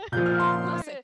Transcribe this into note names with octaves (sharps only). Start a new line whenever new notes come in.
A#2 F3 G6
F6
C6